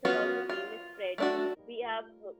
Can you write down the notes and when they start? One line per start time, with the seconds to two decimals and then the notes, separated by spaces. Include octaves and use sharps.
0.05 B3 C#4 F4 F#4
0.50 F4
1.18 A3 D4 F#4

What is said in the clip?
about the same is spread we have